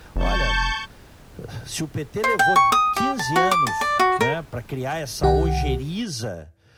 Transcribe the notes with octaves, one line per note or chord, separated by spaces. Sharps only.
F1 A5 C#6 G6
C5
G5
C#6
D#6
G4
A5
F#4
D6
A5
D5
F#4
A#4
C2 D#3 G4 F#5